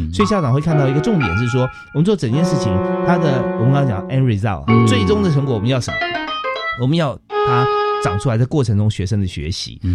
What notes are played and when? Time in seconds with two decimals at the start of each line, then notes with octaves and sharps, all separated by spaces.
0.20 C#6
0.69 B2 D#4 F4 F#5
1.20 G#5 E6 F6 D7
2.30 F3 F#3
4.68 A#2 C#4 G4 A4 F#5 C#6 C#7
5.88 E5
6.01 F4
6.14 D#4
6.27 D#5
6.44 C5
6.56 E5
7.32 G#4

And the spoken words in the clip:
所以校长会看到一个重点是说，我们做整件事情，它的我们刚刚讲 end result，最终的成果我们要什么？我们要它。长出来的过程中，学生的学习，